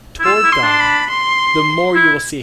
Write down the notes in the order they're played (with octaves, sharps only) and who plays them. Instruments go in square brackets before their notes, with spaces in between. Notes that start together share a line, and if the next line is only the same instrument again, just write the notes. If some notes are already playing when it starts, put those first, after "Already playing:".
[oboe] E4
[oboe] F4 [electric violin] E6
[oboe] E4
[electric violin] C6
[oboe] D4
[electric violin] B5
C6
[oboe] E4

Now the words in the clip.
toward God, the more you will see